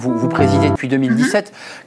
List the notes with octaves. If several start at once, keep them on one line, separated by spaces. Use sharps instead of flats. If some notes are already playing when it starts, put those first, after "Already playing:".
E4
E3
G2
E4